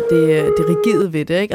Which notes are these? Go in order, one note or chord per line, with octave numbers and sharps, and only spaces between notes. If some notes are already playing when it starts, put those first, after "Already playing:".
Already playing: A#4
G#4